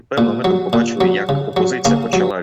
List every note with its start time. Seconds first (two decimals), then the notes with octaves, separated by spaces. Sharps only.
0.18 A#2
0.44 F#3
0.73 A#2
1.01 F#3
1.29 C#3
1.57 F#3
1.85 C#3 A#3 C#4
2.13 F#3